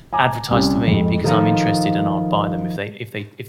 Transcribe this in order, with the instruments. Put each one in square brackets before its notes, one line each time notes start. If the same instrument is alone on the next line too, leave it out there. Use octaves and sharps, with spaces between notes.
[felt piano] G#5 A#5 D6
C2 C#4
F2 G#2
[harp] D#3 F3 D#4 [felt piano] A4